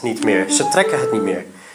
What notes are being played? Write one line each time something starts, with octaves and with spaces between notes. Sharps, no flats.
D4
D4
G#5
A4